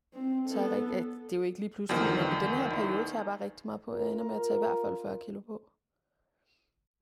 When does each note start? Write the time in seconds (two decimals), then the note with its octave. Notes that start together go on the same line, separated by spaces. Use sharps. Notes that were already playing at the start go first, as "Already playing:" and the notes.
0.14 C4
0.47 B3 A4
1.89 E2 D3 D#3 F3 G3 A#3
2.71 E4
3.92 F4 A#4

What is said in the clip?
tager jeg rigtig, det er jo ikke lige pludselig, men når, i denne her periode tager jeg bare rigtig meget på. Jeg ender med at tage i hvert fald 40 kilo på.